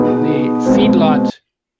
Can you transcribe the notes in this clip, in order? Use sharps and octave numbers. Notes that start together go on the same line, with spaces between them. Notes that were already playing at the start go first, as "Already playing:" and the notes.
Already playing: B2 B3 D#4 G#4 B4
B2 G#3 C4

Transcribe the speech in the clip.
the feedlot